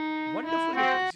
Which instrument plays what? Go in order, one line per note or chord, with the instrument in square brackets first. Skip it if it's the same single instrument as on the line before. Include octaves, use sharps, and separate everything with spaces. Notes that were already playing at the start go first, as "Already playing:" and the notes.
Already playing: [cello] D#4
E4
[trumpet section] C4 [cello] F#4